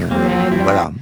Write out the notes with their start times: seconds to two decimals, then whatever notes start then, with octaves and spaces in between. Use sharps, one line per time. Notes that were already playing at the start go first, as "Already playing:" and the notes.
0.11 A#3 C4
0.31 F3
0.52 C4 E4